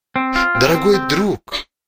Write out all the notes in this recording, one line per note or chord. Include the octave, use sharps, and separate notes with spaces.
C4
F4
C4
C4
C4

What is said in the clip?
Дорогой друг,